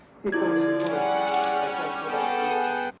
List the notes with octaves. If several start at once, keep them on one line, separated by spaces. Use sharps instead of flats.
D3 F3 E4 D5 G#6
G3 C#4 G#4 F#5
B3 G#4 A4 F#5 G5